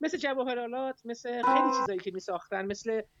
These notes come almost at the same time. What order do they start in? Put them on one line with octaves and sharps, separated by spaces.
B4 C4 C5